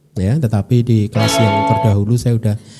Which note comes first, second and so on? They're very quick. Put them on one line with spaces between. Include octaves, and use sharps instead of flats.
E3 C#4 A4